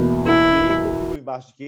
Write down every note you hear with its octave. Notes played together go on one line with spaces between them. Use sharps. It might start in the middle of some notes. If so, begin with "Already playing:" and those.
Already playing: E2 B2 A#3 E4
E4